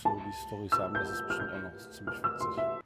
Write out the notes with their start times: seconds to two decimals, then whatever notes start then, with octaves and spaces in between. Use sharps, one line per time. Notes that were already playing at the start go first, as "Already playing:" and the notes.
0.05 A5
0.72 E6
0.95 G6
1.30 F6
1.40 G6
2.07 F6
2.24 E6
2.41 C6
2.58 E5